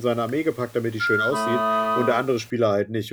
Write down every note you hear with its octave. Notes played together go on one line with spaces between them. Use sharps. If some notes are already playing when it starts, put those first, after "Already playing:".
F6
A2 A3 B5 D#6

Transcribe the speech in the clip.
seine Armee gepackt, damit die schön aussieht. Und der andere Spieler halt nicht.